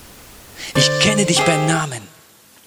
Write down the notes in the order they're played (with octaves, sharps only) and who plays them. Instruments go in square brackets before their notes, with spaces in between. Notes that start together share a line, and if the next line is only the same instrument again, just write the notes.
[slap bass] D3 [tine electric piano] C5 [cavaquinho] D5
[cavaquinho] G4 G#4 E5